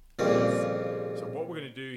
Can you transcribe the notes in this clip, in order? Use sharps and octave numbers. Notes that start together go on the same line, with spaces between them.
C2 F2 A#2 C#3 C4